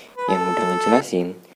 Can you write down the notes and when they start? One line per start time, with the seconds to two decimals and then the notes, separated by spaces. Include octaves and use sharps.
0.17 B4
0.28 A4